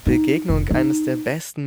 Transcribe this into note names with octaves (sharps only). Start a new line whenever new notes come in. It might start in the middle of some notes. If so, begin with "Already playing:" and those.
D#4
F1
D#4